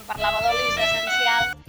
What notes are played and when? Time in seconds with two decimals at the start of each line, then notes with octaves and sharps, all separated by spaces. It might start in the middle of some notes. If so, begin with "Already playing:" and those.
0.19 E5
0.49 D5
0.79 E5
1.09 F#5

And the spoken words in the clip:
em parlava d'olis essencials,